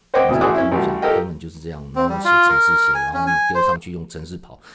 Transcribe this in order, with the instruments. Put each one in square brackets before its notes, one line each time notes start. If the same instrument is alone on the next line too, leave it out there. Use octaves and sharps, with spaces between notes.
[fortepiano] C5 C#5 D#5 F#5 G5 D6
D2 B2 E4
A1 F#4 G#4 D6 D#6 F#6
C#4 E4
A1 G3 F#4
F4 G4 A4 A#4 D#5 G5
[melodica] C4
G3
F4
A#4
G#5
C#4
G#5
C5